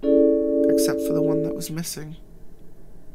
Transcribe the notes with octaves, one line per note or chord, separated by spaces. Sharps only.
C#4 E4 G#4 A4 D5